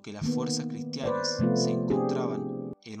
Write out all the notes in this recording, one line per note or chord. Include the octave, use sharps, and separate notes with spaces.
D#3 A#3 B3
B4 C5 D5
C3 F3 A3 B3 F4
C4 D4 G4 G#4